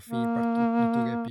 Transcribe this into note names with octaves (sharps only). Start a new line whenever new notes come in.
A#3